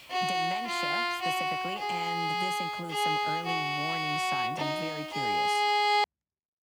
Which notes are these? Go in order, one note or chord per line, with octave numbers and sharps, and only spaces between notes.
F#4
F4
F#4
G#4
G#4
F#4
D#4
G#4